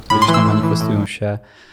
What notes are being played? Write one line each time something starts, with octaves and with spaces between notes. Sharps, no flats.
A2 B5
C6
E3
E6
A2
E3
A2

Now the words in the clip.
które gdzieś tam manifestują się